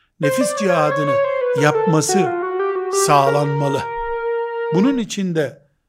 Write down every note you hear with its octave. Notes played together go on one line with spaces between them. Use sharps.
C5
D5
C#5
C#5
C5
C#5
C#5
C5
B4
A#4
A4
F#4
F4
F#4
G4
F#4
G4
A#4